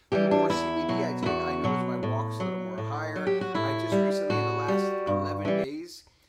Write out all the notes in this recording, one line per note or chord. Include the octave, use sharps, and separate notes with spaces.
E3 G3 G4
D4
E2 E4
B2 F#3
E4
E2 F#4
B2 F#3
A2
F#3
A2
F#3
G4
F#4
A2 E4
G3
A2 F#4
G3
G2
E3 G3